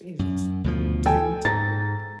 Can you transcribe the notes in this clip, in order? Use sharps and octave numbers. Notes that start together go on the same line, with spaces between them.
F#2
D2 B2 F3
A4 G5 G#5
G#2 A#5 A6